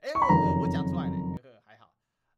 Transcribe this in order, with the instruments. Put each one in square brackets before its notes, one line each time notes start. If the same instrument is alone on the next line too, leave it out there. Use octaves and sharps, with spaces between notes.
[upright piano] C#6
B5
F#1 F2 D#3 F#3 A#5